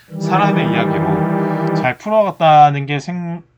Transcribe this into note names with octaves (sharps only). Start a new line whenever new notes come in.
D#3 E3 G3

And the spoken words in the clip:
사람의 이야기로 잘 풀어갔다는 게 생,